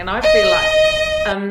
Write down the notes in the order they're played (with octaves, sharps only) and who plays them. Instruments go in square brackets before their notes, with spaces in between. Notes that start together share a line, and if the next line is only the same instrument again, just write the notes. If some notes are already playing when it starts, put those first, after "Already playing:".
[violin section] D#5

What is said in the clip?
And i feel like um